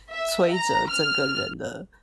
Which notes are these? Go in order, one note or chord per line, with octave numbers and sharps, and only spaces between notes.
E5
A#5
F6